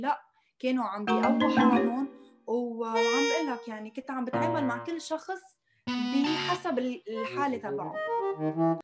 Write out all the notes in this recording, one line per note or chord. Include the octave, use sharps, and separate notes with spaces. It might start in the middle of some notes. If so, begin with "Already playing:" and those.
A3 F#4 A#4 F#5 A#5 C#6
A#3 D#5
C#4 D#4 C5
A3 A#3 C4 C#4 D#4 B4
F4 G4 C#5
A#4
A#2
B3
F#4 A5
C5
B2
G2
C#3
D#3
D#5
A#4
G4
D#3
E3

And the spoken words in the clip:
لا كانوا عم بيقووا حالهم. وعم بقول لك يعني كنت عم بتعامل مع كل شخص بحسب الحالة تبعه.